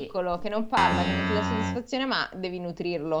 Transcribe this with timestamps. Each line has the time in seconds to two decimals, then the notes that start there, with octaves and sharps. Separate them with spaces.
0.77 F2
0.92 F#2